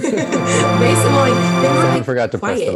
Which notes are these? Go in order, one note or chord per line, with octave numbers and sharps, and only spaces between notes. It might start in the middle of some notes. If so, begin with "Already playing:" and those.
A2 F3 D6
C3 F3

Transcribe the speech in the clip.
Basically, well, like they were. Like, someone like, forgot to quiet.